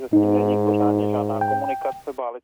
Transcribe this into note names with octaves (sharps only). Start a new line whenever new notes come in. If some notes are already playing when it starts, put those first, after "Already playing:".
G#2 D#4
G5